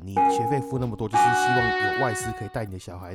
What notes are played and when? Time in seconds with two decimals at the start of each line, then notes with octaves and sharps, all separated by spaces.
0.16 C#4 A#4 G#5
1.14 D4 F#4 G#5 D6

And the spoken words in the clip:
你学费付那么多，就是希望有外师可以带你的小孩。